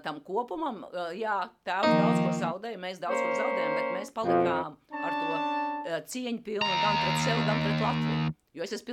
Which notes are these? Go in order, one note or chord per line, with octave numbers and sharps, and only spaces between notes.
D#3 F3 A#3 D#4
A#3 C#4 C5
F2 B2 F3 F4
C#4 D4 A5
D#2 A#5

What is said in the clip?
tam kopumam. Uh, jā, tēvs daudz ko zaudēja, mēs daudz ko zaudējām, bet mēs palikām ar to uh, cieņu pilnu gan pret sevi, gan pret Latviju. Jo es esmu